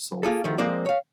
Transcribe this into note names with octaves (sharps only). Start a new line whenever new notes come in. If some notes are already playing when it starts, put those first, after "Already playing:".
A#3 F4 G#4 A4
D#3 F3 A3
F3 G#3 A#3 C4 C5 D5
C#5 F5